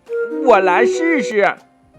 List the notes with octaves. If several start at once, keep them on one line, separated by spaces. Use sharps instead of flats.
A#4
D#4
F#4
F#4
B4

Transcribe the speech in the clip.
，“我来试试。”